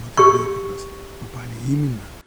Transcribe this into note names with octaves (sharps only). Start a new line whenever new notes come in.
G4 C#6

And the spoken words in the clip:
вот евреи как раз попали именно